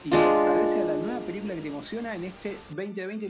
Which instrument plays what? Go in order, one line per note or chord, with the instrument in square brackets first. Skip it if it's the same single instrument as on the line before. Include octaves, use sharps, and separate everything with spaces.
[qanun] G#3 D4 F4